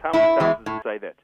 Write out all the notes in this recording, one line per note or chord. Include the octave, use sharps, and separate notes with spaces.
A2 E4
E3 G#3
A2